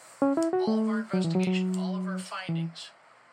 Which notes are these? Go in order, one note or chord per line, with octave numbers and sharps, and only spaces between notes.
C#4
E4
F#4
A3
F#3
E3
F#3
F#3
E3